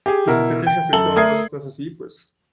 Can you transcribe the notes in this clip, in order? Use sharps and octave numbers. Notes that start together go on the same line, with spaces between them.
G4 G#4
B2 E4 A#4
G5
F#2 A4 F#7 G7
A3 A#4 D#6 G#6 C7